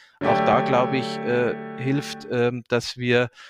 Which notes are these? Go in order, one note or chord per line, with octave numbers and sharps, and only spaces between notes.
D3 F#3 A3 G4 D5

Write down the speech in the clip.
Auch da, glaube ich, äh, hilft, äh, dass wir